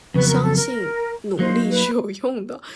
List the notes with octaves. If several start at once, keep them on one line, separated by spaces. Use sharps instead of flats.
F2 C#3 F#3 B3 B4
A#4
A4
A#4
F#3 A#3 D#4 C5
B4